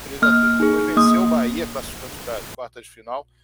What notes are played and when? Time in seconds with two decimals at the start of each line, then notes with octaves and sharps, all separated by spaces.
0.22 A#3 F6
0.60 D#4 G#4
0.97 A#3 D#6